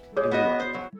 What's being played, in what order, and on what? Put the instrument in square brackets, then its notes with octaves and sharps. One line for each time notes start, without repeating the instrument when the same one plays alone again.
[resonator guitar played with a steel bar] G#3 [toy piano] G#4 C#5
[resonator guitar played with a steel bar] B3 F#4 D#5
C5
F#3